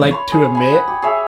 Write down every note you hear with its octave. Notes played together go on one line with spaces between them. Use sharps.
C#5 B5 C6
G#4
G#5 B5
F#5
G4
G#4 C#5 E5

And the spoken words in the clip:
like to admit.